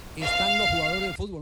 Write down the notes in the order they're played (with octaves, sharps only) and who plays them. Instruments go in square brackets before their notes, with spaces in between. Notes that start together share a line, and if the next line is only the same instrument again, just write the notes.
[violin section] F5